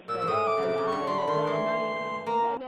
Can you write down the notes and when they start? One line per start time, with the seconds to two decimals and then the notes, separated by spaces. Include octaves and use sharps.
0.08 A#2 E6
0.19 G#2 E6
0.27 A2 D#6
0.47 D6
0.57 C#3
0.63 C3
0.68 D6
0.78 C#3
0.87 D3 C#6
1.07 D3 C6
1.18 B5
1.27 D#3 C6
1.47 E3
2.26 A#3 A#5